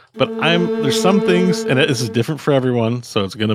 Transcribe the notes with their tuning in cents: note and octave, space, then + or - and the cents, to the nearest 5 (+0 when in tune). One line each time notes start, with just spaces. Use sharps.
A3 +45 A4 +0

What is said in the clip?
but I'm there's some things and this is different for everyone, so it's going to